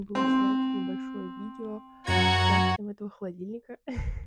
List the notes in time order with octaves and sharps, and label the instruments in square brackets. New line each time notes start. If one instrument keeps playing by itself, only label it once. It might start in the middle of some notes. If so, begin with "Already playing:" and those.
[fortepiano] C4
[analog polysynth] F#2 A#5 G#6 [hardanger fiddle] F#4 F#5